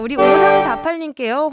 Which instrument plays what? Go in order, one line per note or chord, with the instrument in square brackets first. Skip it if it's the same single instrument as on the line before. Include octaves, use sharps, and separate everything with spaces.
[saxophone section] D3 G3 D4 G4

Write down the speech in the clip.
우리 5348님께요.